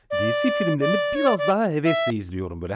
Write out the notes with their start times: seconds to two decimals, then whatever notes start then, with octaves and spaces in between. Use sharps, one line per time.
0.10 D5
0.80 D5
1.15 C#5
1.27 D5
1.38 D5
1.85 E5